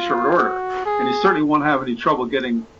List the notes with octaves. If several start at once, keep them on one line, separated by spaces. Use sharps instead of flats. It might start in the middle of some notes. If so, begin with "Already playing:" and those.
Already playing: F4
F#4
G#4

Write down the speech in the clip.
short order. And he certainly won't have any trouble getting